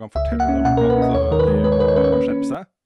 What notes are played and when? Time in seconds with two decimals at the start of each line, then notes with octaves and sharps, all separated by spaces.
0.15 C#2 E5
0.32 A#3
0.40 F#5
0.48 C#4
0.65 B2 F#5
0.77 A#3 A#4
0.90 B4
0.98 C#4 D#5
1.14 D#2 C#5
1.31 D#3 A#4
1.39 B4
1.48 G#3
1.64 G#3 B4
1.72 C#5
1.80 D#3 B4
1.88 C#5
1.96 C#4 B4
2.04 C#5
2.12 A#3 B4
2.31 C#4